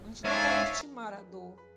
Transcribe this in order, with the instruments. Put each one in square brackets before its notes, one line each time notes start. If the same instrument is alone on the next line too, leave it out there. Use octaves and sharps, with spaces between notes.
[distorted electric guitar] G#2 [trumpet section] D4 A4 G#5 [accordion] C#5 E5 F5